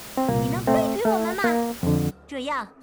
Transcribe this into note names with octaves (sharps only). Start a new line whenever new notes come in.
C4
C2 A#2 A#3
A3 C4
A3
A#3
F2 D3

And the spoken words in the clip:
你能推一推我们吗？这样